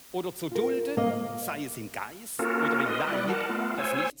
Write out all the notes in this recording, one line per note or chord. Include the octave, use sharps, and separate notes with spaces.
F4 A#4
A#3 D#5
A#3 C#4 F4 F#4 A4 A#4
B4 D#5 C6 D#6
G3 E4 D5 F#6
A#4 F#5 A5
A3 B3 F4
C5 C#5 G#5 E6